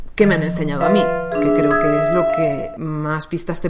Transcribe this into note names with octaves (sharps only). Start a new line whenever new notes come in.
D#3 F3
F4 B4 E5 F5
D4 G#4 E5
D#6 E6 G#6
F5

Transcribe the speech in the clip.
qué me han enseñado a mí, que creo que es lo que más pistas te